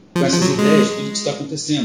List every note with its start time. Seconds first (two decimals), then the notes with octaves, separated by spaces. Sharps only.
0.16 F3
0.33 F3
0.42 F#3
0.59 G#3